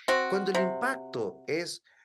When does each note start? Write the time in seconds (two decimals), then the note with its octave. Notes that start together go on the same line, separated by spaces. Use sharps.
0.08 C4 F#4
0.55 C3